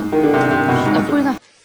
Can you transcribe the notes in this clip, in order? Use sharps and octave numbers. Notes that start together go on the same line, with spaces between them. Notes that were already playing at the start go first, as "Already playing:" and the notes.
Already playing: G#2
D#3
D3
C3
C3
B2
G#2